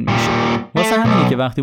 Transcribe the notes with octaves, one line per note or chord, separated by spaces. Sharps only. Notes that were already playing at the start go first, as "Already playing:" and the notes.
A#2 G3
A3
B1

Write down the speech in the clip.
میشه. واسه همینه که وقتی